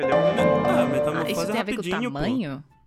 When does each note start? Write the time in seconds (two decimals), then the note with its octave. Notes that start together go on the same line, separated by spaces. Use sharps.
0.03 C5
0.12 E3 D5
0.38 G1 C5
0.65 B2 D5